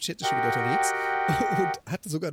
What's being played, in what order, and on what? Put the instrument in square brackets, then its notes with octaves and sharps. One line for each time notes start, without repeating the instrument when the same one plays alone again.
[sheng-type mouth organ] F#4 G4 A#4 D#5 F#5 G5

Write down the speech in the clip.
Chat ist schon wieder unterwegs und hat sogar